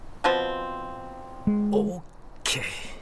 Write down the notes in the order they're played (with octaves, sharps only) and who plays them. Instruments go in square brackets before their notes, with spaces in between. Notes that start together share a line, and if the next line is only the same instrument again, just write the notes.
[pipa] B2 F3 C4
[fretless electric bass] G#3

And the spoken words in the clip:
오케이.